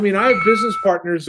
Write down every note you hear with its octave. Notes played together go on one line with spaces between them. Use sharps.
E6
C#7
E6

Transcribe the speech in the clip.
mean, I have business partners